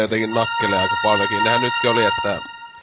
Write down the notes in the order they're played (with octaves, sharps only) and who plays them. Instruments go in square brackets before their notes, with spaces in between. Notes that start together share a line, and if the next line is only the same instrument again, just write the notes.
[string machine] A#5 F6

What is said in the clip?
jotenkin nakkeleen aika paljonkin. Nehän nytkin oli, että